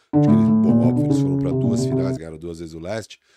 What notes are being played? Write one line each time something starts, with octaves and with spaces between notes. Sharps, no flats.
D3
A2
A2
A#2
B2
D3
C#3
C3
A#2
C3
C3